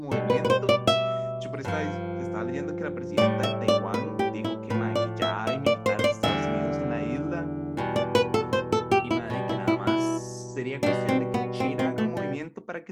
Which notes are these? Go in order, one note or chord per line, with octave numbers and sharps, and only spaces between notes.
B2 G3 A4
B4
B4
C5
D5
E5
G2 F3
A2 G3 D5
E5
D5
B4
G4
E4
A2 F3 B4
D5
E5
E5
D5
C5
C5
D5
E2 D3 G3 E5
E2 B2 G3
D5
B4
A4
C5
A4
G4
E4
B2 G3
E4
E4
E4
B2 G3 D4
C4
B3
C4
C4
A3
G3